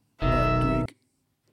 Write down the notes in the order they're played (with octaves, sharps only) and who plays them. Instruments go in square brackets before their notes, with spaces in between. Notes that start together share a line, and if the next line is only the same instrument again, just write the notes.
[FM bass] F1 [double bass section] B1 [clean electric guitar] D#3 [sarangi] E5